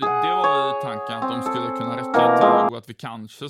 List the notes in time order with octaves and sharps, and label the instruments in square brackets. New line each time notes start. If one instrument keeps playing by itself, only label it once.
[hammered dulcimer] G#4 F#5
C#5
C4
A4
B2 E3 A#3 A#4
F3 G#3 C4